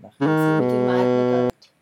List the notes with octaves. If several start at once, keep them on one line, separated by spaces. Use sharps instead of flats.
C#3
D#3
B2